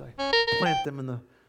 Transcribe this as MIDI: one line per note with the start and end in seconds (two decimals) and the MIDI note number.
0.19 0.32 61
0.33 0.42 70
0.47 0.63 70
0.66 0.81 79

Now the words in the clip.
I plant them in the